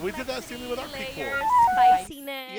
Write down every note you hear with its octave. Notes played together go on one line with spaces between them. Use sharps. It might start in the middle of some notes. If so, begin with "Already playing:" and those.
F6
A5
B5
A#5
F#5